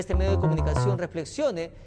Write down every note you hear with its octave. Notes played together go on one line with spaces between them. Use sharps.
C#2
F2
D#3
D2
B2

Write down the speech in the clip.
este medio de comunicación, reflexione